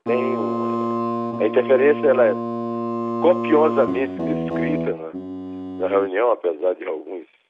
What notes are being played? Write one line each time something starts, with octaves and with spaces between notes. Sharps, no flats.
A#2
A#2
F#2
E2
E2
F#2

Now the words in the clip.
Tem um, é, a interferência ela é copiosamente descrita na, na reunião, apesar de alguns